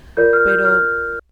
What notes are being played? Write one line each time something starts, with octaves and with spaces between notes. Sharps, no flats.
F4 A#4 D5 G6
F6
G6
F6